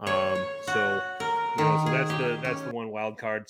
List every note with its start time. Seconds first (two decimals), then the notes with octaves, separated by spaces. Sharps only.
0.07 C#5
0.35 C#5
0.67 F#4
1.20 A#4
1.58 D#3
1.86 G#4
2.10 G4
2.45 C#4